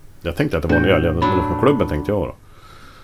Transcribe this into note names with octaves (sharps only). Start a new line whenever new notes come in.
A2 D4 F#4 G6
F#3 A3 D4 B5